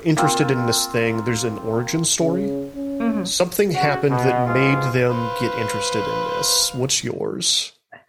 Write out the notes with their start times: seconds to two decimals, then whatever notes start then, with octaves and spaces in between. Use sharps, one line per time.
0.17 A#3 C4 F4
2.21 C#3
2.75 C#4
3.75 C#3 F#4
4.08 B2
4.46 D#2 G#2 B2 F4 G#4
5.10 B4 C5 F5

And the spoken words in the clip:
interested in this thing, there's an origin story. Mhm. Something happened that made them get interested in this. What's yours?